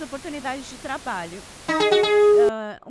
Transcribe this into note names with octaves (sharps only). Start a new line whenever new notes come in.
D#4
G#4
F#4
G#4